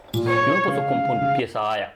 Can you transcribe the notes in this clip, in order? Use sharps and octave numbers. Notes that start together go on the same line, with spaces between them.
A#2
C#5
C#3 F5
C#3
C#3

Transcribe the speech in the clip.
Eu nu pot să compun piesa aia.